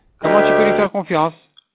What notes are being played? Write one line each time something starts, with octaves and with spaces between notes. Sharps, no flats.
D2 G4 D#5 E5